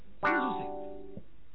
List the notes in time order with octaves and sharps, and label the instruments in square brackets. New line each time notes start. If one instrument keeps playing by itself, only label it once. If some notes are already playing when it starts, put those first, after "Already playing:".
[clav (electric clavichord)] G3 D4 F#4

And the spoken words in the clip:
izuzet